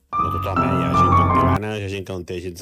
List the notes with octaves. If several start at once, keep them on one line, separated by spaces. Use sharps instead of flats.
D6
F#1 D#6
F2 C3 E6
F#1 D6
C#6
F2 C3 C6